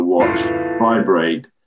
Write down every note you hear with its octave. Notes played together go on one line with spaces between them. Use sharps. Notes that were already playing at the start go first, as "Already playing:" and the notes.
E4 F4 A4 B4 F5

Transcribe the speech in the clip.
watch, vibrate,